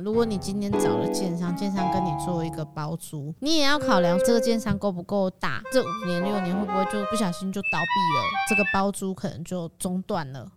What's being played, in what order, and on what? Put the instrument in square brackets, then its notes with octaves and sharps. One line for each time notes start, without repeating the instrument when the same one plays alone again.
[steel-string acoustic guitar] E2 C3
G3 B3 D4 E4 F#4 G#4
G#3 C#4
D2 E4 F5 G5 G#5
[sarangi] C4
[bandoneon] C5
D6
C5
C#3
F#4
F2
G#4
C5
D#5
[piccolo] E7
A#6
B5
D6
C#6
G5
E7
A6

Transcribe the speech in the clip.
如果你今天找了建商，建商跟你做一个包租，你也要考量这个建商够不够大，这五年六年会不会就不小心就倒闭了？这个包租可能就中断了。